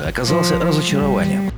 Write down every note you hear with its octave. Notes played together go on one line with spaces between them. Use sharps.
F3
G3